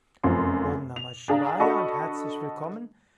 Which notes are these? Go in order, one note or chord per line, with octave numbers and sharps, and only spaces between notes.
F1 F#2 F3 C6
F7
D4 G#4 F5 A#5
D4 F#4 A4 D#5 B5 C#6